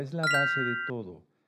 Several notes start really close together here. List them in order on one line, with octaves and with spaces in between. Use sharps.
F6 B6 F7 G6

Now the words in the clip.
es la base de todo,